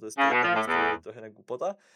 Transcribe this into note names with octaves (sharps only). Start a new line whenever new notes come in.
C#3
B2
F3
A2
E2